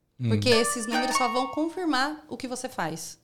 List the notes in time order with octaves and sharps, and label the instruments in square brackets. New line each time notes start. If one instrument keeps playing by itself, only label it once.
[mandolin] D5
D#4 D5 G5 G6
A#5 C#6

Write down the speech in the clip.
Hum. Porque esses números só vão confirmar o que você faz.